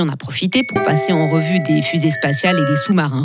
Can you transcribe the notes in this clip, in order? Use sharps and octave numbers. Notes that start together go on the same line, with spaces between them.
C#7
G4 E5
A6 A#6
C#5 E6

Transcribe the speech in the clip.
en a profité pour passer en revue des fusées spatiales et des sous-marins